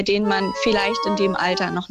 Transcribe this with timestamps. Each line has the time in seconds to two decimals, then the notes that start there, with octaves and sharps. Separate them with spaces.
0.23 A4
0.40 B5
0.55 C#5
0.70 A#4
0.91 C#6
1.05 D#4
1.19 C#5
1.39 A5
1.51 G4